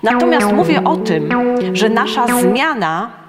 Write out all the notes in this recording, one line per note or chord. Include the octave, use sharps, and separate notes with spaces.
B3
G#3
E3
F#3
A3
B3
F#3
G#3
A3
B3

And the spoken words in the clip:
Natomiast mówię o tym, że nasza zmiana